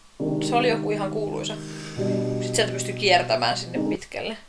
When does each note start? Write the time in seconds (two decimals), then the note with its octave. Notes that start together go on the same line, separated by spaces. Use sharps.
0.20 C3 D#3 G#3 D4
1.96 B2 G3 D4
3.74 D3 G#3 C4 D#4